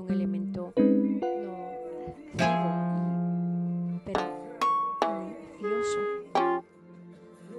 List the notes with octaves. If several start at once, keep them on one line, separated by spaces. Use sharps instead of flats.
G3
G#3 C4 C#4 D#4 B4
F4 B4 F#5
F3 E4 G#4
D3 F3
C#6
E3
G#4
C#4 F4 G4